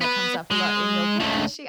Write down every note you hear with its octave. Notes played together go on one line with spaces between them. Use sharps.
B3 B4
G#3
C#2 A3